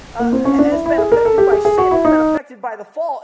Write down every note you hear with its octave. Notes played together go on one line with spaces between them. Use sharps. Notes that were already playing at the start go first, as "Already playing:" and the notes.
A#3
C4
C#4
D4
E4
E4
G#4
A#4
A4
G4
G#4
G#4
F#4
E4
D#4